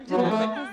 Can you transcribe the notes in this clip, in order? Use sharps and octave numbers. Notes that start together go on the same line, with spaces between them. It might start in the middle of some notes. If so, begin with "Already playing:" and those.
F#3
B3
F3
A3